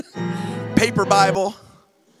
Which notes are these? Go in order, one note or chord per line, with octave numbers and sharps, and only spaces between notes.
A#2 D#3 F3 G3 G#4 A#6
A2 B3
C3 D#3 E3 F#3 B3 C4